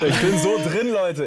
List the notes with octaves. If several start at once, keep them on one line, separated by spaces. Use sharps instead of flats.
E3
A#3
E3
D#4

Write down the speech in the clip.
Ich bin so drin, Leute.